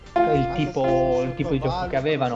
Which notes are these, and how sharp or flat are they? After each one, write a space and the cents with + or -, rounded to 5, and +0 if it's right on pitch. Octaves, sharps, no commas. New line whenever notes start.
F4 +5
F4 -15